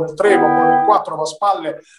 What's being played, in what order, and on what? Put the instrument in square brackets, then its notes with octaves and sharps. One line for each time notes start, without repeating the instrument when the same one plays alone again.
[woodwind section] B3 E4 [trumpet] G5